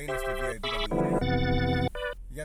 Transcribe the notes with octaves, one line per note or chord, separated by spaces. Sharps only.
G4 C5 E5
G#4 E5 B5 C#6 D6 E6
D3 E3 F3 G3 B3 E4
F2 C3 E3 B3 F#5 A6
B4 D5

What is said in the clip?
είναι στη VIP κατηγορία για